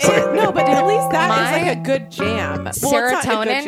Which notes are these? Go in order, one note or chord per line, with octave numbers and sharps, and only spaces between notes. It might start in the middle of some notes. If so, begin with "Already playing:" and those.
F3 G3 D#4 A#4 C5 D5
E3 C5 C#5 G5
F#2 F#3 C#4 D5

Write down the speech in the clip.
It's is- no, but at least that is my like a good jam. Well, it's good Serotonin jam.